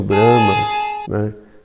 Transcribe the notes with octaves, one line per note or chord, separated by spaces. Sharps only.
G#4 A5